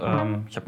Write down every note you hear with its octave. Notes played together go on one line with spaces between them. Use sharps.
F#3
D3
D#4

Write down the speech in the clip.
Ähm, ich habe